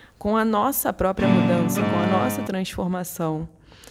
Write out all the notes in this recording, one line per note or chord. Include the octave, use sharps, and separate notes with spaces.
F#2 A#2 D3
G#2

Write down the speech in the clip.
com a nossa própria mudança, com a nossa transformação.